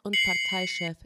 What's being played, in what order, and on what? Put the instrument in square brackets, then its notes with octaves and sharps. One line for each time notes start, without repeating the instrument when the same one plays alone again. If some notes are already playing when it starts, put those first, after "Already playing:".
[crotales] C7 C#7 F#7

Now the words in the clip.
und Parteichef